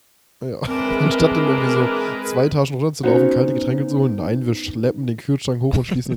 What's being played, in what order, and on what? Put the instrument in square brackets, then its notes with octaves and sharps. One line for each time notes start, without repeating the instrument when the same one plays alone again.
[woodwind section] E3 D4 [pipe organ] G#3 B4 [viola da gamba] C4 [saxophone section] A#4
[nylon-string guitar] B3 C#4 D#4 F#4 C5 C#5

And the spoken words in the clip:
Ja. Anstatt dann irgendwie so zwei Etagen runterzulaufen, kalte Getränke zu holen, nein, wir schleppen den Kühlschrank hoch und schließen